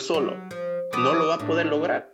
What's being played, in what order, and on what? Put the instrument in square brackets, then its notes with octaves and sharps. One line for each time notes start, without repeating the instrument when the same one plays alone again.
[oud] F#3
F3
[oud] F3 B3 B4 [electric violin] D6 D#6
[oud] A2 [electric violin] D4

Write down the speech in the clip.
solo, no lo va a poder lograr